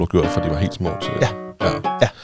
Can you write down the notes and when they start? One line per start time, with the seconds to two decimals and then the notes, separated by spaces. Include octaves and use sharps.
0.23 B2 G3 A#3 D4
0.86 G2
1.01 F#3 D#4
1.60 A2 D3 D#3
1.84 F#3 G#5